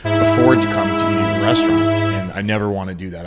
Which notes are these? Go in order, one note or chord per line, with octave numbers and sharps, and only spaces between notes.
G#2 E4 E5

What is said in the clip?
afford to come to eat at your restaurant, and I never want to do that.